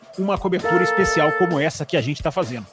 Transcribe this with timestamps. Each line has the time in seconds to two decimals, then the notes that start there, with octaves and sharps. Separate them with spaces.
0.64 A4 A#4 F5